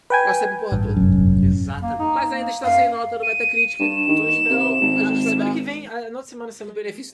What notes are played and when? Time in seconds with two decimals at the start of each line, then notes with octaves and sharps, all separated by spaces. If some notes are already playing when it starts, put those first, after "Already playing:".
0.10 B4 G5 G#5
0.72 A1 G2
0.97 F1 F#2
1.82 A#3
1.99 D#4
2.30 A#3
2.64 F#2 F5
3.23 D#7
3.80 G2 E7
4.09 D#3
4.50 C3
4.82 G#1